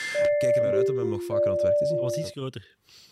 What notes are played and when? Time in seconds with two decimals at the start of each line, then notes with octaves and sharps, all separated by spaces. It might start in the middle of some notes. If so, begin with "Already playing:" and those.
Already playing: A6 C7
0.15 D5
0.43 D5
0.73 G4
1.02 F4
1.31 D5
1.61 D5
1.90 F4